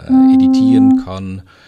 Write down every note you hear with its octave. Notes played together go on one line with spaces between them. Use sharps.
C4